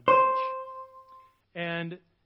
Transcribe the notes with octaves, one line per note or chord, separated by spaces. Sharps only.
C5